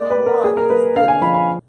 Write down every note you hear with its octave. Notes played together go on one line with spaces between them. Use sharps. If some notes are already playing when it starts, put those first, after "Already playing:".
Already playing: A#3 D5
B4
A#3
A#4
A#3 G#4
A#4
A#3 B4
D3 F5
G#5
F3 B5
B5